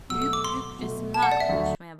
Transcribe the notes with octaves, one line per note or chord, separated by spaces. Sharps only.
B2 F#3 A3 E6
E6
D6
C6
B2 F#3 A3
A5
F#5
D5
E5
D2 D3 F#3 A3